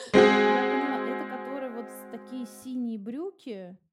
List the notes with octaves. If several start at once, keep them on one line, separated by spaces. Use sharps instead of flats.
G#3 C4 F#4 G#4